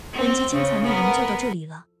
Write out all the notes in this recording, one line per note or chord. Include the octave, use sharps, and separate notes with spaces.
C4
C#3
B3 A#4 B4